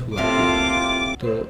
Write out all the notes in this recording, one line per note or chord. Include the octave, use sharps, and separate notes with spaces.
A2 C3 A#3 C4 F4 A4 F5 D6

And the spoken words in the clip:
हुआ। तो